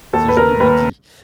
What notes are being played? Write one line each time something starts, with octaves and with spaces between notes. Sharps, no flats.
D#2 A4
B4
A#4
D#2 B4